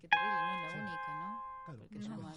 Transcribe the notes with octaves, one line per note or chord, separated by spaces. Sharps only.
C5 G#5